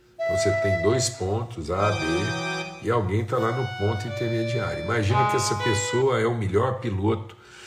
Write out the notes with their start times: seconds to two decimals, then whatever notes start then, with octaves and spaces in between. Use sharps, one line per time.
0.19 E5
1.75 E3 F#3 G5 D6 D#6
3.38 F#5
4.09 D5
5.10 G#3
5.60 B4